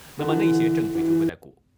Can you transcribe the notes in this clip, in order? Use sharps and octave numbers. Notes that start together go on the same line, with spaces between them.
D3
E3
E3